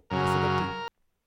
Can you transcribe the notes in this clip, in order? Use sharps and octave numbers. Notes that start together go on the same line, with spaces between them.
F#2 C#3 F#3 A#4